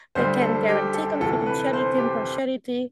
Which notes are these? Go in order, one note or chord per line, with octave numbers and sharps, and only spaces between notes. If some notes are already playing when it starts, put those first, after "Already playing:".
D2 D3 G3 C5
A4
G4
A4
D2 C3 E3 A4
B4
C5
G4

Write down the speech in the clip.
They can guarantee confidentiality, and impartiality.